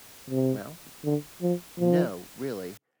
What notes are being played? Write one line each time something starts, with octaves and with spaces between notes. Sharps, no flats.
C3
D3
F3
F3